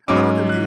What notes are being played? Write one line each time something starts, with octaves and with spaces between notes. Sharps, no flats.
G#2 F#3 C#4 D6
F#6